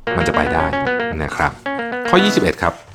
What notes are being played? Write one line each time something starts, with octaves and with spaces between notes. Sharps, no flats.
A#2 F#3 A#3
A#3
A#3
B3
C#4
C#4
B3
A#3
C#4
A#3
B3
A#3
C#3 E3 G#3 B3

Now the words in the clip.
มันจะไปได้นะครับ ข้อ 21 ครับ